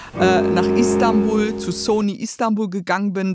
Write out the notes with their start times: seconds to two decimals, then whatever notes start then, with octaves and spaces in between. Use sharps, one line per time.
0.14 F#2 G#3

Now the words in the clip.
äh, nach Istanbul zu Sony Istanbul gegangen bin.